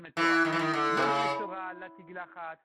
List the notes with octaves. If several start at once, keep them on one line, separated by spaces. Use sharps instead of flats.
E3
D#3
E3
D#3
D3
C3
C#3